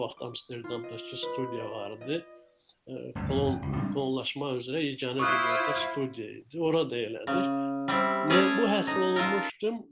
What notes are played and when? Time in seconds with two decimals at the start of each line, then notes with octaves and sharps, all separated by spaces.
0.17 D6
0.64 F4
0.84 D#5
1.23 B4
1.57 D5
2.01 D#5
3.15 G1 D2 G#2 C#3
3.28 F#1 F2 A#2 E3
3.42 F1
3.62 C#2
3.76 C3 G3 G#3 D4
5.19 E4 F4 C5 C#6 D#6 F#6
7.27 C#3
7.88 G3 C4 E4
8.30 C#4 G#4 A4 C#5 D5
8.87 D#4
9.16 F4 A4 A#4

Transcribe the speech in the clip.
vaxt Amsterdamdakı studiya vardı. E, klon klonlaşma üzrə yeganə dünyada studiya idi. Orada elədik. Nə bu həsr olunmuşdu?